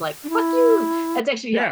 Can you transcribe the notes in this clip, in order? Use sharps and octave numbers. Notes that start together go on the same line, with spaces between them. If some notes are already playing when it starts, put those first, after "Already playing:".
D4
E4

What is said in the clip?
like, fuck you. That's actually yeah, Yeah.